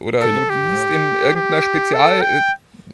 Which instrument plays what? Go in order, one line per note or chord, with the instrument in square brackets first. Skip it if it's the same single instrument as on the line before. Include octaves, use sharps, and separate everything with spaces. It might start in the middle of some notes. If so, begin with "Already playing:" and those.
[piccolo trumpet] A4
G4
G4
A4
G5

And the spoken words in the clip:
Oder genau. du liest ja. in irgendeiner Spezial-